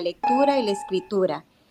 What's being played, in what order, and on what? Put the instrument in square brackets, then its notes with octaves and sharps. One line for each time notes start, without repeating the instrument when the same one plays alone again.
[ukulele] G#5 A5